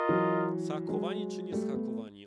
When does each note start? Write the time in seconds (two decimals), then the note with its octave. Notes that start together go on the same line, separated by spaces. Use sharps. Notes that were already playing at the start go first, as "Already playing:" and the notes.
Already playing: F4 A#4 D#5
0.09 E3 F#3
0.89 F#3 G#3
1.52 G3 A3
1.74 A3 B3